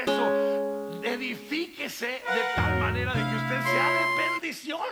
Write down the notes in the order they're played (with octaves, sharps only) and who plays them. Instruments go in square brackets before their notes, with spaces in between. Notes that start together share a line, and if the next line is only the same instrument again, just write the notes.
[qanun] G#3 C#4
[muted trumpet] A#4 [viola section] B4 F5 F#5
[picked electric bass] E2 G#2 [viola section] F#3
[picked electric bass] C3 A3 D4 [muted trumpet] E4 [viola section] F5
[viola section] F4 C#5 [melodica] C6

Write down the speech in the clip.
eso edifíquese de tal manera de que usted sea de bendición